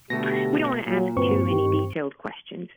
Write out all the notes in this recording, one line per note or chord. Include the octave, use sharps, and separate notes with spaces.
B2 D3 A3 G4 A#6
A#2 F#3 F4
G2 D3 C4 F#4 B4 C#6
D#3 G4